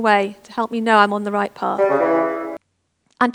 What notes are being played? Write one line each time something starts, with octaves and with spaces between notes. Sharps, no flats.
G3
C#3
E3